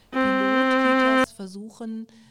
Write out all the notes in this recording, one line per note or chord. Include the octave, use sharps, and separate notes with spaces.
C4